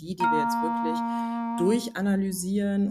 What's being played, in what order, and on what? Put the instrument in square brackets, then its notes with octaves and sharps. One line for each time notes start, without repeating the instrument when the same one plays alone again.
[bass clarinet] A#3 [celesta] A#5 F6